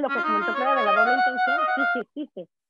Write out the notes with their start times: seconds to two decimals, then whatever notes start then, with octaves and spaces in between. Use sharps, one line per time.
0.09 C#4
0.16 F4
0.24 D#4
0.40 F4
0.54 C#5
0.65 D#5
0.75 C#5
0.85 D#5
0.96 F5
1.06 F#5
1.17 F#5
1.37 F#5
1.46 F5
1.57 D#5
1.67 F#5
1.78 F5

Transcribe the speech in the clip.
lo que comentó Clara de la doble intención, sí, sí existe.